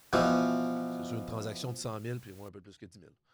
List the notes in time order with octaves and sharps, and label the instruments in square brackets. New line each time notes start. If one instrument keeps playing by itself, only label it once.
[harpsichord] B2 E3 F3